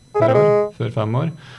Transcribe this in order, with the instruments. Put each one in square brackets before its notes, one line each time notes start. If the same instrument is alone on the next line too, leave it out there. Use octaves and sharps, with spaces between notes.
[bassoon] G#4
E4
C4
G#3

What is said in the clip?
per år før fem år.